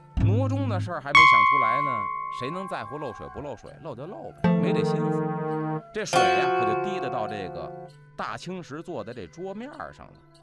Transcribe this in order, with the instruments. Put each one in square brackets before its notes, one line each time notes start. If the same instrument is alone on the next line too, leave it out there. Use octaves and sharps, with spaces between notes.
[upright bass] G#2 C4
[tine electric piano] C6 C#6
[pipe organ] D#3 [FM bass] F3 [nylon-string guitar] A3
[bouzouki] F3 F#4